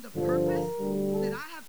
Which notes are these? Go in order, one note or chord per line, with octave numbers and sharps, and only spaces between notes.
G2 D3 F3
A#4
D2 D3 G3
A4